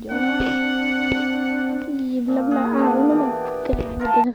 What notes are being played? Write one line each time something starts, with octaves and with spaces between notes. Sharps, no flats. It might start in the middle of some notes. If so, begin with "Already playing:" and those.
C4 D4 F#5
A#2
G#4 F#5
B3 D4 F5
E3 G4
F4 A#4 A5